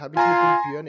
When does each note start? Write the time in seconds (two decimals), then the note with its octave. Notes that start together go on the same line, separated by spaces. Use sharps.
0.17 F4 G#5 A#5 C6